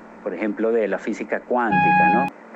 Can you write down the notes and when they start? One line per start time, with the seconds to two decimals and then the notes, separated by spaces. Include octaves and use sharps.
1.71 F#2 D#3 G#5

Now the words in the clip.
por ejemplo, de la física cuántica, ¿no?